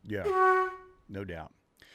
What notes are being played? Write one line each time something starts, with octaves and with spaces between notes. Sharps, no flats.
G#4
F#4